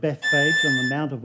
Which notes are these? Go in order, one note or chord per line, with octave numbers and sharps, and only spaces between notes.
A6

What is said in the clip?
Bethphage on the Mount of